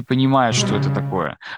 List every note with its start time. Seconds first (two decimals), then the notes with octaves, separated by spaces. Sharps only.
0.52 B2
0.57 G#3
0.63 G3
0.69 C#3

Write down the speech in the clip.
понимают, что это такое.